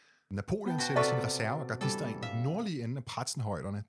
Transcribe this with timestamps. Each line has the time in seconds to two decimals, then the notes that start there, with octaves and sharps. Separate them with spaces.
0.65 B3 G5 A5
0.78 B2 F#4 C5
0.96 C3 F4 F#4 A4 B4 D5 C#6
1.81 G2 E3 G3 A4
2.23 E5 F5